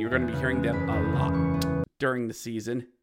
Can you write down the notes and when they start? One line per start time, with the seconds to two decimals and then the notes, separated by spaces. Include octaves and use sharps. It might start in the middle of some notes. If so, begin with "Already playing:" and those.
Already playing: G#2 E4 G#5
0.11 E2
0.32 C#3
0.53 G#3
0.72 F#1 B5
0.92 E2
1.13 C#3
1.33 E3 C#6
1.54 B3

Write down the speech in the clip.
You're going to be hearing them a lot during the season.